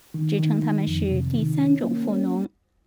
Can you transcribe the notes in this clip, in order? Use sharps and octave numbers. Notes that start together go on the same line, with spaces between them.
D#3
D#3
D#3
F2
C3
D#3
C#4
A#3
C#4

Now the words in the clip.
指称他们是第三种富农。